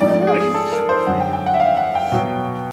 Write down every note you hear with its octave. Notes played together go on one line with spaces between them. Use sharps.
G#2 F3 A3 C4 D5
D5
G#4
G#4
A4
A#4
C5
F#2 D3 F#3 F#5
G5
G5
F#5
E5
F5
F#5
G5
B2 F#3 B3